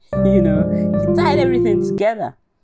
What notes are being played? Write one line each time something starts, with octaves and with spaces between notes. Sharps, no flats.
C2 C3 G3 D5
G2 F3 G#3
G#1 G#2 D#3 G3 D5
F4
G4
A#1 A#2 F3 F4
D3 G3 G4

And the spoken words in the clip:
you know, he tied everything together.